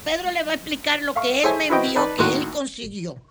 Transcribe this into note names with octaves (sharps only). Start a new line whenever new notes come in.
E5 F5 C#6
G#4 A4 C5 C#5 E5 G#5
E4 F#4 B4 C5 D#5 G5
D#4 B4 D5 A5
D#2 A2 D#3 F#4 C6 F#6